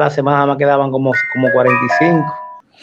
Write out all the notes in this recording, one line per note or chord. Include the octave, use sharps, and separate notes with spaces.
F#6 A#6 C7
C#5 G#6
B5 D6 D#6 A#6 D7 D#7
D#5 F5 F#5 B5 G#6 A6
B5